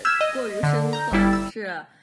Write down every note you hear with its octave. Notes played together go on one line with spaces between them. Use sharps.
E6 F6 G6 G#6 B6 E7
D#5
D3
A#5 G6
G1 G3 E4 A6
E6